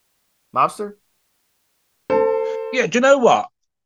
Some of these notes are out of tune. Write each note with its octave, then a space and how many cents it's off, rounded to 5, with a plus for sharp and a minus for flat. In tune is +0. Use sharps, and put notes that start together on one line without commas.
A4 +30 C5 +0 A5 +0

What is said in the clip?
Mobster? Yeah, do you know what?